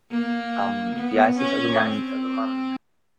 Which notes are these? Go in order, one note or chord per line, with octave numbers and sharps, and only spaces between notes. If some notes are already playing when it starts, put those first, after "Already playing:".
A#3
B3
C#4
C4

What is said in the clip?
ähm, wie heißt es, also man, also man